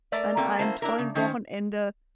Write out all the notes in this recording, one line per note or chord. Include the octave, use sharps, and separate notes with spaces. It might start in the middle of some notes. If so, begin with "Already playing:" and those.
A3 A#4 D5 E5
A3 A#3 C4
F#2 A#3 E4 C5 A5
D4 E4 A#4
C#3
D#3 C#4 C5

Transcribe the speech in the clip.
an einem tollen Wochenende